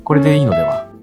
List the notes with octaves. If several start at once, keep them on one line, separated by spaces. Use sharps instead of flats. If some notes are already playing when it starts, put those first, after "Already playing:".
C#4
C#5
E5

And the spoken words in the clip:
これでいいのでは？